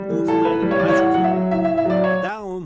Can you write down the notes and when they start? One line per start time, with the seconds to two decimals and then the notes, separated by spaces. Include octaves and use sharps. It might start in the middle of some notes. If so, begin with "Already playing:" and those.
Already playing: G3
0.10 E3
0.27 A2 A4
0.45 A2 B4
0.62 G3
0.71 C#5
0.79 E3 D5
0.88 C#5
0.97 A2 F#5
1.14 F#3 F#5
1.24 E5
1.33 F#3
1.51 A2 E5
1.65 A2 E5
1.78 E5
1.85 F#3 D5
2.04 C#5